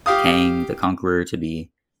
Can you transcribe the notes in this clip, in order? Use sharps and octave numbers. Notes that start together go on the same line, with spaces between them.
G4 F5 D#6